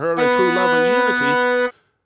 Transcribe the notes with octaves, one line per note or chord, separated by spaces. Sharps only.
B3 B4 F#5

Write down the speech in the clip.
her in true love and unity,